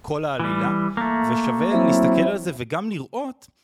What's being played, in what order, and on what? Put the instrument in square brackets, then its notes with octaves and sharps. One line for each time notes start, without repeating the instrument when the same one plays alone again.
[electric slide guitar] E3 G3
A3 A#3
[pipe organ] F#3 C4 E4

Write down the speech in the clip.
כל העלילה, ושווה להסתכל על זה וגם לראות,